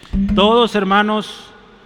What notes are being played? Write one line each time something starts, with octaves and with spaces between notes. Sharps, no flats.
G3
G#3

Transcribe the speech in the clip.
Todos hermanos